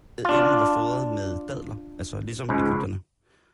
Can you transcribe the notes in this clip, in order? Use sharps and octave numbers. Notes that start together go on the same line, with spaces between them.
D4 F4
C#2 G#2